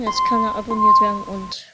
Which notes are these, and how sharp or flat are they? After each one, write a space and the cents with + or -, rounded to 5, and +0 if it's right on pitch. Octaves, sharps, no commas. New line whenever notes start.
C6 -15
C6 +10